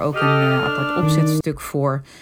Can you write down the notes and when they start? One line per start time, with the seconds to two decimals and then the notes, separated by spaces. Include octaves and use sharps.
0.16 G4 A4 D#5 F6
0.64 D4
1.03 D#3 D5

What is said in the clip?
ook een uh, apart opzetstuk voor